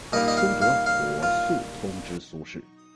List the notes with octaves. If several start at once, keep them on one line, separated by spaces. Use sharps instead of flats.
A#2 G3 A#3 D#4 D#5
D#5
F5
F5
F5
F4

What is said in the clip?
苏辙火速通知苏轼。